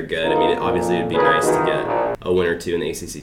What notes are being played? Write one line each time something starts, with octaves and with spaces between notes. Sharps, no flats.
C#3 B3 D#4 F4 A4 A#4
F2 A#2
B1 A#2 C#3 G#4 A#4 B4
C3 D#3 E3 D#4 F4 F#4
A#1